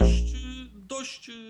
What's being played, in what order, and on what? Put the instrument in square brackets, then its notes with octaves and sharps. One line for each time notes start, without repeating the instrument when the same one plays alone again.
[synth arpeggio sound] A#1